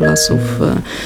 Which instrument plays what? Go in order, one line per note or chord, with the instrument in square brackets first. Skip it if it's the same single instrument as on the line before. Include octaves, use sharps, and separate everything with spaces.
[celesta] A#4 D#5 G#6
[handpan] A#2 B3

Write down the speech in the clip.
lasów e,